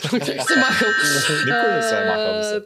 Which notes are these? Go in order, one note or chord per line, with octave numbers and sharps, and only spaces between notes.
E6 G6 A6 A#6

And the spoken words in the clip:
Как се махам? Никой не се е махал.